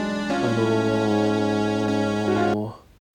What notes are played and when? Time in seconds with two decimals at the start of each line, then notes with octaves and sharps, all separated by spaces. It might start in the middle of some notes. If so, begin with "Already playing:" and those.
Already playing: F#3 G#3 D4
0.30 C#4 F4
1.89 C#4
2.28 F#4
2.36 F4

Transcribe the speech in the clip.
あのー、